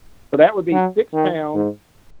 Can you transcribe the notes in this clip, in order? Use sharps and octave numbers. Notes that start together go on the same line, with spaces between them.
F#3
D#3
G#2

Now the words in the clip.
So that would be six pounds